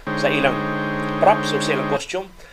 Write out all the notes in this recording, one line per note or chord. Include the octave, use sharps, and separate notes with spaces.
D3 G#3 D#4 C5 C#5 G5